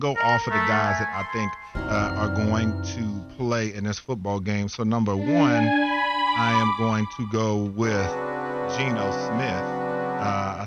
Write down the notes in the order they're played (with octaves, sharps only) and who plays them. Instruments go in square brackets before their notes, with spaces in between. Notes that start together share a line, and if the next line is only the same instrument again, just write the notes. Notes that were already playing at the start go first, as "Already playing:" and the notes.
[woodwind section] A#4
A3
G#5
C6
[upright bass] F#2 [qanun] C3 D#4 F#4 [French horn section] E3 D5 [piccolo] F6
[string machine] D4
G#5
B5
D6
[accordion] C#3 F#3 C4 D4 F#4 B4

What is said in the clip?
go off of the guys that I think uh, are going to play in this football game. So number one, I am going to go with Geno Smith. Uh, I